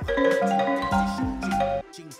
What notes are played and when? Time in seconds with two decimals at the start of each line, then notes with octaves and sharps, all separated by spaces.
0.08 A#4 C#5
0.17 C#4 C5
0.25 A#4 C#5
0.41 G3 F5
0.51 G5
0.59 C#5 F5
0.67 C#4
0.82 C6
0.92 G3 G5 A#5
1.18 C4
1.43 G3 F5
1.52 G5
1.60 C#5 F5